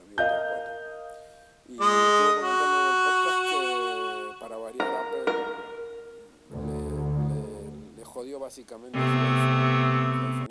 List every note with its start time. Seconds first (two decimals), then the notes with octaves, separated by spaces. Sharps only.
0.18 A#4 D#5 F5 G6
1.81 G#3 D#5
2.42 F#4
4.80 A#4
5.27 A#4
6.52 D2
8.93 C3 A3 B3